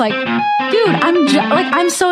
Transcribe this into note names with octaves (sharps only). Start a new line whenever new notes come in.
C4
A#2
G#5
C4
B4
E3
D4
D5
G3
A3
C4
C#5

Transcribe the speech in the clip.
like, dude, I'm ju- like, I'm so